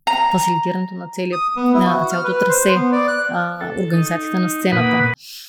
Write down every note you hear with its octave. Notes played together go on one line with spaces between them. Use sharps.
A#5
D#6
B3
E4
F#4
F6
B4
C5
B3
D5
F#6
A4
D#4
A#2 B4 F#5 B5 D#6